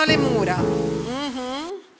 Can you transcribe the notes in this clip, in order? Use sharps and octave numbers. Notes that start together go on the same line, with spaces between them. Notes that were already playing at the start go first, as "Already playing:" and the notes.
C#2 C#3 E3 A3
C#2 C#3 E3 A3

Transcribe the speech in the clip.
alle mura. Mm-hmm.